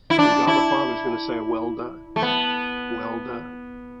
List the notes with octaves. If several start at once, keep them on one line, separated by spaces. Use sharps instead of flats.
E4
D4
E4
A3
B3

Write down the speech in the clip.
And God the Father is going to say, well done, well done.